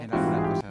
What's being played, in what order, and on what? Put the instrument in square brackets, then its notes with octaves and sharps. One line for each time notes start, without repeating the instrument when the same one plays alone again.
[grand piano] G#2 E3 G3 C4 F4 F#4
G#4
G4